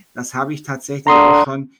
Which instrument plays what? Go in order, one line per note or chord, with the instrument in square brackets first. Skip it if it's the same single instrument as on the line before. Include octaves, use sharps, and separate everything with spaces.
[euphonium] D3 [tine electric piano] A#5 C6 D#6